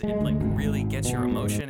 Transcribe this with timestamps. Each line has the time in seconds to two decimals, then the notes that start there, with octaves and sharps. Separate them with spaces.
0.03 G#3
0.21 D2
0.41 G#1
1.05 B2
1.31 G#2